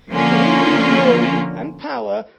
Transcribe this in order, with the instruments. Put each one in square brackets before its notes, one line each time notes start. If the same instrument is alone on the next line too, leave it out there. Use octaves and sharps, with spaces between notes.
[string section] D3 F3 A#3 C#4 F4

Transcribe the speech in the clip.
To him be glory and power